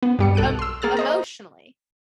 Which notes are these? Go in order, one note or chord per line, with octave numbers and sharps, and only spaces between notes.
B3
G2 G3 C#7
B1 A4 F#6 D7 D#7
C6 E6
A#3 G#4 F6 A6
C5 D#5 A#5